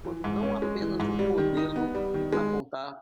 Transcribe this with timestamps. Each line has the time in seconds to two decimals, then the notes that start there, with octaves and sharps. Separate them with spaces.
0.05 E3
0.24 G#2
0.43 C#4
0.62 G#3
0.81 E3
1.00 G#2
1.19 G3
1.38 D#3
1.57 D#4
1.76 B3
1.95 G3
2.14 D#3
2.33 G#3